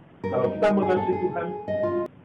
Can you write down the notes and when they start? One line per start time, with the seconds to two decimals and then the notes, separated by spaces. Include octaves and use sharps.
0.24 A#4
0.45 D#4
0.82 G#4
0.97 A4
1.13 G#4
1.68 D#5
1.83 F4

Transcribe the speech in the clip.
kalau kita mengasihi Tuhan,